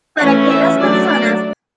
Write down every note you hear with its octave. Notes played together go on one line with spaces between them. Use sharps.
E3 A3 C#4 F#5
E5
F#3 A3 D4 D5
D5